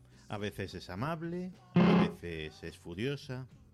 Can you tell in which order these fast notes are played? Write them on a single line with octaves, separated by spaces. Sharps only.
F3 G#3 F#3 G#4